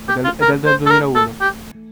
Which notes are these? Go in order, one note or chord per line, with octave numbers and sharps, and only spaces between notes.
G4
F4
A#4
C5
A4
A#4
A4
G4